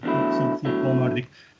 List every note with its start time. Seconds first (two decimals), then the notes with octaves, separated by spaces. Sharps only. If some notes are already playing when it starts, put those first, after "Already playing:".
0.03 E2 D3 F#3 A3 E4
0.65 E2 D3 F#3 A3 E4